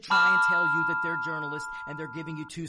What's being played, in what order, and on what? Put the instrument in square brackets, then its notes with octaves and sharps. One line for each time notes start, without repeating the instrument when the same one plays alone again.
[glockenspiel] A5 B5 D6 F6 E7